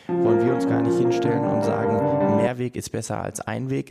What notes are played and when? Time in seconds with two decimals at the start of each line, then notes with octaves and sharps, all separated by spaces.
0.09 F3
0.28 A#3
0.47 C#4
0.67 A#2
0.86 F3
1.05 A#3
1.24 D3
1.43 G3
1.62 A#3
1.82 G2
2.00 D3
2.20 G3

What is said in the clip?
wollen wir uns gar nicht hinstellen und sagen, Mehrweg ist besser als Einweg.